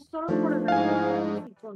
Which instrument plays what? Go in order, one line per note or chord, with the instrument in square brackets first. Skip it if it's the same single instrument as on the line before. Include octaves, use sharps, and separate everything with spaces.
[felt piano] F3 A3 D4 [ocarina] D#4
[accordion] G#2 [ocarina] E4 [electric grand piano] F5 G#5